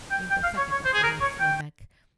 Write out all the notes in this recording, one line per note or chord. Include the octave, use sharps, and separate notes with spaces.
G5
G5
F5
C#5
C#5
C5
G#4
A#4
C#5
G5